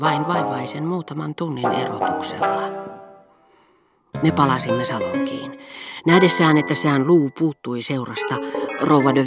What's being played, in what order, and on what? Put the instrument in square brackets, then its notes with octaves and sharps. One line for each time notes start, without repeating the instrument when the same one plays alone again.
[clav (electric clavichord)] C4 A4 A#4 D5 D#5 A5
G#2 C#4
B1 F3 G4
F#2 D#3 F#5
E3 G3 E4
[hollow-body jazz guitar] C#2
F2
E3
C#2
C5
E4
C5
C#4
[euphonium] F2 [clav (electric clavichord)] B4 G5 [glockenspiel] B6
[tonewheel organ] G#4 A4 B5 D#6 F6 F#6
C#4 A4
C#4 D4 G#4 A4 B4 C5
G5 A#5 C#6 D#6 E6 G#6
D3 A4
D#4 G#4 C5 E5 A5 C6